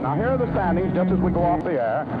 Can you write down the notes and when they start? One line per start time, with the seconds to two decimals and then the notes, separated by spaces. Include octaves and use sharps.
0.04 C#3
0.19 E2
0.35 C#3
0.49 F#1
0.64 F#3
0.79 F#3
0.93 F#3
1.09 C#2
1.24 E1
1.39 D#3